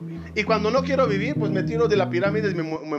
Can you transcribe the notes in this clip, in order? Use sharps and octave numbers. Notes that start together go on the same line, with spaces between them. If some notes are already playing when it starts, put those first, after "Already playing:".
Already playing: E3
E2
F2
F2
D3
B2 D#3
E2
B2
G2 D#3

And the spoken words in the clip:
Y cuando no quiero vivir, pues me tiro de la pirámide y me, mu- me